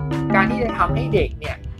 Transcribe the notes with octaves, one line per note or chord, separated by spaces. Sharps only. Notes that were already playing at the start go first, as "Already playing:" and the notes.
Already playing: D3 C4
E4
A3
A3
E4
D3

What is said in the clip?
การที่จะทำให้เด็กเนี่ย